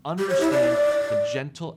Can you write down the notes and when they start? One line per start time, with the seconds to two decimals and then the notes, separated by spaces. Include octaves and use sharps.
0.18 G4
0.29 C#5
0.41 E4
0.52 D5